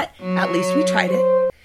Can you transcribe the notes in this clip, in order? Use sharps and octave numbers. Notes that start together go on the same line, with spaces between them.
F#3
C5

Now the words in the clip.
what? At least we tried it,